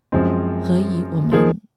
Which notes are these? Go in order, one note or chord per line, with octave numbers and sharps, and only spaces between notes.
F#2 F3 G#3 C4
F3 A#3 D#4 G#4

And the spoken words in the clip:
何以我们